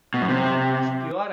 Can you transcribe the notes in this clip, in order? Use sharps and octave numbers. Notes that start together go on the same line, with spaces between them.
B2
F#2
C3